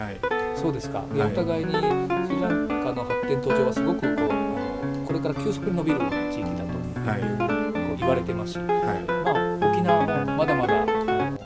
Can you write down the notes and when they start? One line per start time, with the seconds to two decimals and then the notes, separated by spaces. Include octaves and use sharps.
0.23 B4
0.31 B3 A4
0.57 C#3
0.84 C#3
1.11 A2
1.37 B3
1.64 F#3
1.74 A4
1.83 G#4
1.90 C#3 F#4
2.10 F4
2.17 F#3
2.30 C#4
2.44 A3
2.50 D4
2.70 B3 D4
2.97 B3
3.10 B4
3.23 B3
3.50 A3 B4
3.76 A3 C#4
4.03 A3 D4
4.18 D4
4.30 G#3 C#4
4.57 B3
4.83 C#3
5.09 C#3
5.36 C#3
5.62 F3
5.89 B3 D4
6.00 C#4
6.12 B3 D4
6.42 F2
6.69 B2
6.96 B2
7.22 G#3
7.40 F4
7.48 A3 D4
7.75 F2 D4
8.02 F2 F4
8.29 F3
8.55 F3
8.69 G#4
8.83 F3
9.08 F3 B4
9.27 G#4
9.35 F3 A4
9.61 G#2 G#4
9.88 G#3 G#4
10.00 C#4
10.08 B3
10.15 C#3
10.28 C#4
10.41 B3
10.48 F4
10.63 F#4
10.69 A3 G#4
10.88 A4
10.95 A3
11.08 F#4
11.20 C#3 C#4